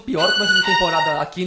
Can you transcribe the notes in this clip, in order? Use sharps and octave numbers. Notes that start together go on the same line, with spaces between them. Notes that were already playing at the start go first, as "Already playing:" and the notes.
F#6
A#5